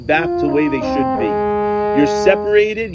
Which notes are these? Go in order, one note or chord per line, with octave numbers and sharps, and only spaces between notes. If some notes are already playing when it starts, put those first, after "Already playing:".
F4
D#4
C4
G#3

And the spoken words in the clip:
back to the way they should be. You're separated,